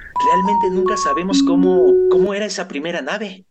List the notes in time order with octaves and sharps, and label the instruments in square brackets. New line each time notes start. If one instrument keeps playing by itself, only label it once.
[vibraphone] B5
A#5
F#4
C#6
C#4
F#4